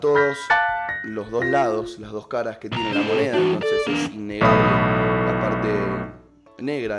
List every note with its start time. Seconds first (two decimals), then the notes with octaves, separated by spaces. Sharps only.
0.15 B5 F6 G6 A#6 B6
0.50 F5 A5 D6 F#6 A6 C#7
0.89 A#6
1.39 F4 A#6
2.72 B1 A#5
2.93 A2 D4 C5
3.07 A4
3.34 E3 D4 F#4
3.62 A4 D5
3.87 E2 A#3 D4
4.41 B1 A2 E3 A4 B5 D#6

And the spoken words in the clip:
todos los dos lados, las dos caras que tiene la moneda, entonces es innegable la parte negra